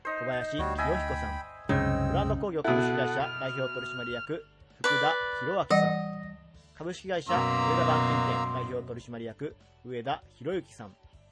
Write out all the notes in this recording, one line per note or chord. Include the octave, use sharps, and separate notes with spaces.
D#4 C5
D2 G3 F#4 C#5
D#5 E5 G5 G#5 B5
C2 F#2 C#3 G#3 C4 D#4 E6
B2 E4 A4 F#5
F6
B4 D5
E3 G3 D#5 F#5
F#2 B2 A#3 A#5 C6 E6